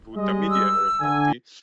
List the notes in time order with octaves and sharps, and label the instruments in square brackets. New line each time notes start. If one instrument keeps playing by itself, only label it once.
[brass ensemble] G3 G#3 D#5
[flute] E6
[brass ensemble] D3 G#5